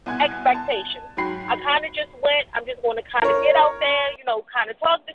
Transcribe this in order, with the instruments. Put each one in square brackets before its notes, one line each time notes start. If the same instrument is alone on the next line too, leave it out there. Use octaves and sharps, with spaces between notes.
[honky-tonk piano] C2 B2 F#5 G#5 F#6 G#6
A5
G#2 F#3 F#4 G5 B5 C7
[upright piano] A#4 C#5